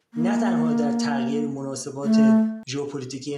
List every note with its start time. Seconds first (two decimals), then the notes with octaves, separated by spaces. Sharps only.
0.14 A#3
2.04 A3